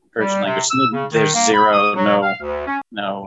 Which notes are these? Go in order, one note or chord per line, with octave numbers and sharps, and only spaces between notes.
G3
C3
E6
C#3
D#3
A#3
B5
D#6
F#3
F5
D2
C#4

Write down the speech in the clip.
Persian language. There's zero, no, no.